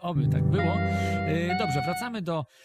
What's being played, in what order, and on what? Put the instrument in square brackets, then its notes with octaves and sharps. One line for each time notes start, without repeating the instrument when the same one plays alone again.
[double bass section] F#2 E3 G3 [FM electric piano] B2 D3
[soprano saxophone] F5 [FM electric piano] F6 A#6
[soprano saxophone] F#5